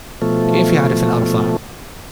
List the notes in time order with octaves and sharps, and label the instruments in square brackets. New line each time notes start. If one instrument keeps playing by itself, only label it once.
[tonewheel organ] B2 F3 A3